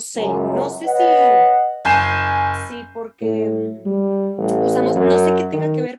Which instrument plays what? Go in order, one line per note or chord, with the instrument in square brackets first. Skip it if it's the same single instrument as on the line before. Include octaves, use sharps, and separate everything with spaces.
[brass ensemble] C#2 F#2
B4 C#5 D#5 F#5
[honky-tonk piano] F#1 G#5 G6 C7 E7
[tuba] A2
G3
A1
F#2
D#3